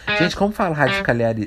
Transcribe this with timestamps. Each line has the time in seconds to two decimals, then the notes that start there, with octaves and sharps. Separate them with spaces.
0.09 G#3
0.88 G3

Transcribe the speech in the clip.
Gente, como fala radicaliar...